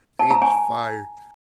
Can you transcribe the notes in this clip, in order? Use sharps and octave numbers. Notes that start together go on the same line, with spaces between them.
A5
A#5
G#5